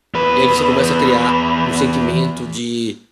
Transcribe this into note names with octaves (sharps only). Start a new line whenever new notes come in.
E2 B4